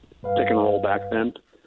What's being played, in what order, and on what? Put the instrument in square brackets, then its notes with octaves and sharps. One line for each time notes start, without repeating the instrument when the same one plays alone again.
[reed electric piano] G2 B4 F5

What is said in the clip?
pick and roll back then.